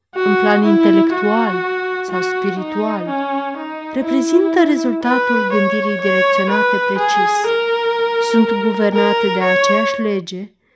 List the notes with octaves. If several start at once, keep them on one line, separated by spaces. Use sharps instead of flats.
F#4
E4
F#4
F#4
D#4
C#4
D#4
E4
B4
C#5
C#5
B4
G#4
A#4
A#4
C#5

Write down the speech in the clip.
în plan intelectual sau spiritual, reprezintă rezultatul gândirii direcționate precis, sunt guvernate de aceeași lege